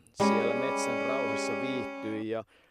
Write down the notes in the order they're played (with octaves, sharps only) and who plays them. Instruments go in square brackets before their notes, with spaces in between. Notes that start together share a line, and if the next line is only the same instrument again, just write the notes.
[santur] G3 [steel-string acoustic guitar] G#3 [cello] C#4